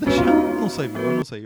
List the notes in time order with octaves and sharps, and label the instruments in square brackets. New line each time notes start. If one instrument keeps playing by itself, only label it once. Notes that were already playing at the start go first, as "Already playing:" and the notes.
[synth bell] G#3 B3 F#4 B4 [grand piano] C#4
[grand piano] F4
D#4
[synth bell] F3 B3 F#4 B4